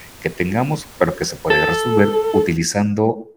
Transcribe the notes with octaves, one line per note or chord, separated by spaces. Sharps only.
A4